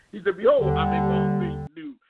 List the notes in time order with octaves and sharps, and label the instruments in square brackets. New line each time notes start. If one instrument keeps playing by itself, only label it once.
[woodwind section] D#2 D3 [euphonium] G3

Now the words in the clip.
He said, Behold, I make all things new.